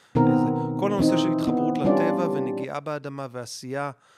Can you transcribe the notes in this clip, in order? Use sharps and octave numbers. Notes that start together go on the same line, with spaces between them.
B2 D#3 B3 C4 A#4
E3 C4 D#4
B3
G3 C#4 D4 F4 D5